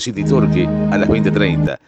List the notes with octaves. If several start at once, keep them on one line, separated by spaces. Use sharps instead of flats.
D#2 D#3 G#3 D#4
D#2 D#3 G#3 D4